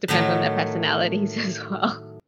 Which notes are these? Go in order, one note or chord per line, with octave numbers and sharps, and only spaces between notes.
A2 D#3 F#3 A3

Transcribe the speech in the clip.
depends on their personalities as well.